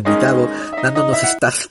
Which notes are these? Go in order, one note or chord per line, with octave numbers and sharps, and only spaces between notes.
D#2 D#3 G#3 C#4 D#4 D#5
E5
D#4 D#5
D#4 D#5
E4 E5
F#5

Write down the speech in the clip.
invitado, dándonos estas